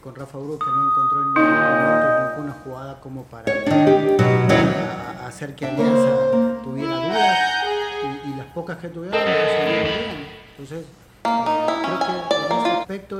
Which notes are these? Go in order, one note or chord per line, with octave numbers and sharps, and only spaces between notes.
D#6
D#2 A#2 D#4 D#5 G6
C#5
D#3 D4
G4
B2 F#3
D#2 D#3 E3 F#3 C#4 C#5
D4 E5 G5
C#3 A#3 C4 A#4
C5
A#3
E4
F#5 G#5 A#5 G6
G#4
C4 A4 A#4 D#5
F#2
A2
F#2 B5
A#3
D#4
E4
C#4
G#5
D5
A#3
F4